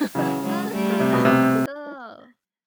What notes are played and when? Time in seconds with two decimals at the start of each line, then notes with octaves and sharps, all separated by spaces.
0.15 C#3 E3 F#3
0.43 F#3 G#3
0.71 G3 A3
1.00 C3
1.13 B2
1.25 C3